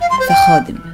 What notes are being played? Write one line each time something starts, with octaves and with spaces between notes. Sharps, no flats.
F5
C6
C5
G5